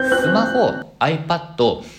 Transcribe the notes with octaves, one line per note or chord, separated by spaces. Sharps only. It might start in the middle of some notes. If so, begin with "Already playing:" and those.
Already playing: C4 G6
C4 F#6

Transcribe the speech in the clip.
スマホ、iPad、